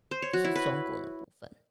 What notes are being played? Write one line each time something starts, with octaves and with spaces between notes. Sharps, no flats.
C5
C#5
F#4
E4
B4